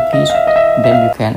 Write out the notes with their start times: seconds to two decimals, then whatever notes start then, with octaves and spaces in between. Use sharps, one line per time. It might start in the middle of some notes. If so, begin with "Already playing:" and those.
Already playing: E5 F5
0.13 D#5
0.30 F5
0.35 E5
0.47 D#5
0.56 E5
0.84 E5
0.91 F5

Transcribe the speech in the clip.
peace then you can